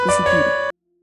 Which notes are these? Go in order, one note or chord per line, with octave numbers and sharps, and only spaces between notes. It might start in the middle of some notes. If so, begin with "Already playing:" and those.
Already playing: B4
D5
C#5